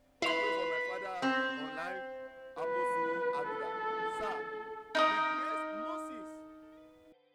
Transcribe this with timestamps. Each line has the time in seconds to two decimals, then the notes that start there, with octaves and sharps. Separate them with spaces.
0.22 E4 B4 B5 C6 C7 F7
1.22 C4
2.60 B4
3.47 A4
4.95 D#4 A#4 D#5